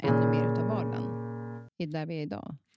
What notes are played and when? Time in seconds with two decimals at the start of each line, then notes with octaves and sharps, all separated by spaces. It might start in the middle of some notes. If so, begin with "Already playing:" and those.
0.04 A#2 C#3